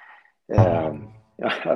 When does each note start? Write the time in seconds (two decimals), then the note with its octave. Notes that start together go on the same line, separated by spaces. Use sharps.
0.58 A2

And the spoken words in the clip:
eh, ja,